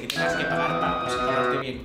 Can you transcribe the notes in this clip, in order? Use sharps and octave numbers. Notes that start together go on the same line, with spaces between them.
E2 G#6
G6
F2 F#6
G6
E2
D6
E2 D#6
F2
B2
B2
C3
B2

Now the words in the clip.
que tengas que pagar para posicionarte bien.